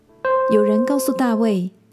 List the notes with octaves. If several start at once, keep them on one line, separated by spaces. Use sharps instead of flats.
C5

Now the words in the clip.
有人告诉大卫，